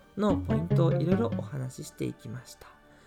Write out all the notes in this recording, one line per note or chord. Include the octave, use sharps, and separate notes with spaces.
F2 C#4
A3
C#3 G#3
F3
G#2 F#3
F#3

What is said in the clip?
のポイントをいろいろお話ししていきました。